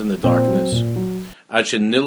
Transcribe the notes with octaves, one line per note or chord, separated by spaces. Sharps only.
A#2 C4
F#3
A#2
F#3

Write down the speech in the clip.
in the darkness,